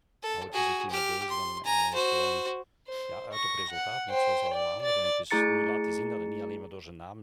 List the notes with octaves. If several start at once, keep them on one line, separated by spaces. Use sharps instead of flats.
A4
F#4 G#4
G4 F6
C6
G#5 A#5
F#4 C5
C5
C#6 A#6
F#5
C5 G5
D5
D5 A6
A3 E4 G#4 A#5 A6 C#7